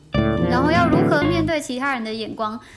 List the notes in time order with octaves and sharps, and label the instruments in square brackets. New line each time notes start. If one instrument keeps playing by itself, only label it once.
[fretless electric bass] C#2 A2 [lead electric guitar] D5
[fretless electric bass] E2 A#2 F3
[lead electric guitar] A2 C4
[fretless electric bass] D3 E3 F#3
[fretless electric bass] G#1 [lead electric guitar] F4 C#5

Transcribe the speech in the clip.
然后要如何面对其他人的眼光，